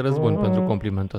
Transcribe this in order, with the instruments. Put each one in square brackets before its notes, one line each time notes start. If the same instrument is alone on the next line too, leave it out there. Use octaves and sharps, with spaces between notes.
[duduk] C#3
D#3
G#3
F#3